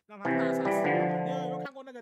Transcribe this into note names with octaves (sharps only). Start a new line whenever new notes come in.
C3 E3
E3 G3
D3 F3